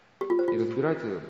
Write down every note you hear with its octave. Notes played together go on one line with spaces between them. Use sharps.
G4
F4
C5
F4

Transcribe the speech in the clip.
и разбирать